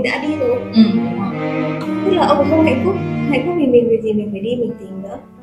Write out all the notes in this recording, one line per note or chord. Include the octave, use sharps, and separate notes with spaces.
G2 G3 D#4
A#2 A#3 F4
D#3 C4 D#4
A#2 G3 D#4
G2 G3 A#3 F4
D#3 A#3 F4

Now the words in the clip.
đã đi rồi. Ừ đúng rồi. Tức là ông ấy không hạnh phúc hạnh phúc vì mình vì gì mình phải đi mình tìm nữa.